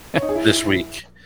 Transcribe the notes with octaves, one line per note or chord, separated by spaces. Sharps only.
C#5
D#4
G#4
E4